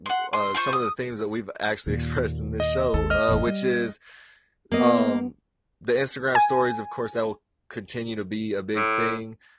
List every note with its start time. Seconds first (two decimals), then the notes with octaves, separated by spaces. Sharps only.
0.06 F#5 C6
0.33 C6
0.54 F4 C5 C#6
0.73 D#6
1.87 D#2 A#2
2.60 D#5
2.94 G#1 D#2 G#2 A4
3.10 D#5 F6
3.29 G#1 E2 A#2
3.47 G3
4.72 A#3 B3 D#5
6.35 G#5
8.76 A2